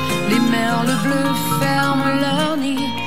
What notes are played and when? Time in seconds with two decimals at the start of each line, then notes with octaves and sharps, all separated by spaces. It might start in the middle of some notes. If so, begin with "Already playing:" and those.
Already playing: D3 F6
0.32 C4 E6
0.72 E3 E6
0.87 E6
0.98 D6
1.11 D4
1.24 D6
1.51 D3 E6
1.78 F6
1.91 C4
2.05 E6
2.31 F3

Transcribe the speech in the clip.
Les merles bleus ferment leur nid.